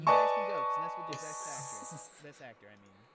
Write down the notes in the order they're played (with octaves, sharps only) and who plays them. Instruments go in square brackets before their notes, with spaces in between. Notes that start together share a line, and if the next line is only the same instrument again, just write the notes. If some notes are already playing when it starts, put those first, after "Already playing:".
[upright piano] B4 D5 D#5 G#5 A5 C#6